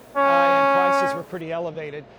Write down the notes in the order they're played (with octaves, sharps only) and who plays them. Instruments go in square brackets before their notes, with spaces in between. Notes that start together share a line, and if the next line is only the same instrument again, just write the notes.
[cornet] C#4